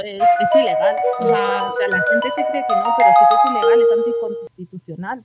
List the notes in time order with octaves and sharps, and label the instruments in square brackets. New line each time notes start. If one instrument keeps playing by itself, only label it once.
[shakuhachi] F5 [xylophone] D#6
[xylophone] F#6
[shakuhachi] D#5 [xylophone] B5
[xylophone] F#5
[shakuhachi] D5 [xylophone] B5
[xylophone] F#5
[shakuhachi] B4
[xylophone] D#6
[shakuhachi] A#4
[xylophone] F#5
[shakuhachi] B4 [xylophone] D#6
[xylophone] B5
[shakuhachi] B4 [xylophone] F#6
[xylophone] F#6
[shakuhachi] D#5
[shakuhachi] D5 [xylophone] F#6
[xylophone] B5
[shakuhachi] D#5 [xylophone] F#5
[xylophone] F#5
[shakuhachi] F5 [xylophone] D#6
[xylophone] A#5
[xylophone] F5 [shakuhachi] G#5
[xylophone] D#6
D#6
D#6
A#4